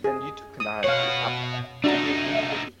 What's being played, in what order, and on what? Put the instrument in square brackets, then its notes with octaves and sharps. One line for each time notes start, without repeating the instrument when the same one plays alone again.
[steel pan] G#4
D#6
[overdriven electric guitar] B2 F#5 [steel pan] C#5 F5
[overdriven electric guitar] A3 D#4 [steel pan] D4 F#4 A#5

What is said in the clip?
dein YouTube-Kanal ist. Ich habe wirklich nie so wirklich